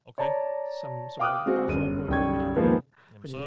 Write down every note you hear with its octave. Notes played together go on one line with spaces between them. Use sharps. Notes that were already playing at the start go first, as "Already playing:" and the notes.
C#5 D5 A5 A#5
F5 G5 D6 D#6 F6 F#6
G#3 C4 F#4 G#4
G1 F#2 D#7
B1 F#2 G3 G5 C#6 G#6
D#2 G#2 F3 G#3 A#3 B3